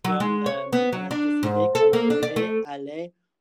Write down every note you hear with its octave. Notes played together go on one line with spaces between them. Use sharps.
F#3
G#3
C#5
B3
F#3
D4
G#2
A4
A#3
D4
D5
A3